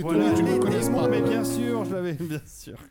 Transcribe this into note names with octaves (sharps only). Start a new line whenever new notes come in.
E4
G#3 D#4
G#2 E4
B3 F#4
A#2 G#4
C#4 A#4
A#2 B4
C#4 A#4